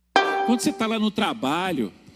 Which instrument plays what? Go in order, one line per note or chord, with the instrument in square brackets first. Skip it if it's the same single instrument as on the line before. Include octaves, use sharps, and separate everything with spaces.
[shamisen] G4